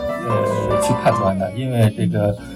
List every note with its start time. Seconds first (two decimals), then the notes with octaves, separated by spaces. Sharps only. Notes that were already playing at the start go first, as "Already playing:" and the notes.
Already playing: G3 B3 D5
0.09 E5
0.30 G3 C5
0.51 B4
0.70 A2 D5
0.83 A5
0.91 B5
1.12 A2 C6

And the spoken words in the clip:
呃去判断的，因为这个